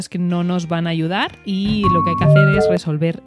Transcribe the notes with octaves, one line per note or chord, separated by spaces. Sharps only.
G2 C3
G2 B3 C#6
D3 G4 D#5
F6
G2 A4 D#5 F#5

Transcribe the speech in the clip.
es que no nos van a ayudar y lo que hay que hacer es resolver